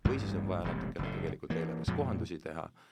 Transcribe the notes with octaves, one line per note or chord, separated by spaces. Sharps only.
A1 D2 G2 G3
E1 A1 C3 G3
F#1 A2
E3 A#3
F2 A#2 F3 G#3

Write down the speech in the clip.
või siis on vaja natukene tegelikult eelarves kohandusi teha,